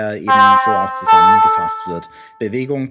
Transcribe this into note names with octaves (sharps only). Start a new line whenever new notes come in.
C4
A4